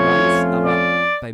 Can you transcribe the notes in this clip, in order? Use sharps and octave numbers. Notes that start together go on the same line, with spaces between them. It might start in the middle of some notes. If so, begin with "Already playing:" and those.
Already playing: F2 F3 A3 C#4 F4 C#5
D5